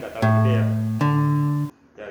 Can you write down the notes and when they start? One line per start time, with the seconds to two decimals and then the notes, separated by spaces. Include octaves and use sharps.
0.22 A2
1.01 D3